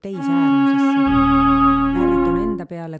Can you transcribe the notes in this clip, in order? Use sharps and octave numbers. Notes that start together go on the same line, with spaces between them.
C#4
D#1 G#3 D#6
F4